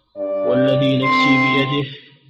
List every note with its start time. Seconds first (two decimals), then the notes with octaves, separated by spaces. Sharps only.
0.17 G2 D5
1.03 D3 E3 C4 C6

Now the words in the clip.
والذي نفسي بيده